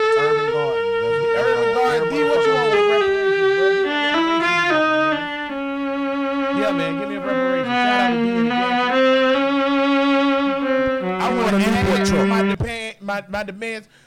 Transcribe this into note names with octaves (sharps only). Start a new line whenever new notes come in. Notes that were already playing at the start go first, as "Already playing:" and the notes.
Already playing: A4
A#4
A#4
A4
G#4
G4
D4
E4
F4
D#4
D4
C#4
C4
B3
A#3
B3
C4
C#4
C4
F#3
G3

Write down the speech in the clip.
Urban gardens. That's what The that's what I Urban want. Garden. Every D, what you motherfucking want with hood. reparations, bro? Give me a reparation you want, my nigga. Yeah, man. Give me a reparation. Shout out to D in the gantry. I want want a Newport add truck. my demand, my, my demands.